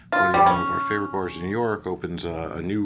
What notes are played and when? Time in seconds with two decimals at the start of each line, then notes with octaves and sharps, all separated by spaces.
0.12 F4
0.34 G3
0.46 C#4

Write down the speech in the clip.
One, you know, one of our favorite bars in New York opens a, a new